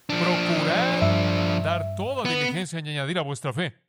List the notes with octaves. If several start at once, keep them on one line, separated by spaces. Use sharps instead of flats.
F3 D4
G2 E5
B3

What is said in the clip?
procurad dar toda diligencia y añadir a vuestra fe.